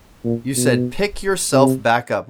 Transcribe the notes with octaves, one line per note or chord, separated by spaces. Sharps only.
A#2
B2
C3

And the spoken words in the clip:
you said pick yourself back up.